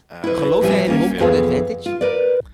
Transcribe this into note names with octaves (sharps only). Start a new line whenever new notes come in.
E4 B4
A2 F3 G3 C#5 E5 G#5
A#3 C#4
F2 E3 B3 G#4 F5
F4
A#4 B4 D5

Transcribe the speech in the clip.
Eh, weet- Geloof jij in home court advantage?